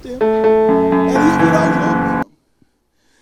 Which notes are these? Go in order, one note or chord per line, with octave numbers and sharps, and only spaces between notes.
A3
A3
F#2
F#2
F#1
E3
F#2
F#1